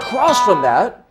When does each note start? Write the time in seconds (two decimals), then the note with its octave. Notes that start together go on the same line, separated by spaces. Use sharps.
0.01 G5
0.28 B3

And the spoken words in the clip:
across from that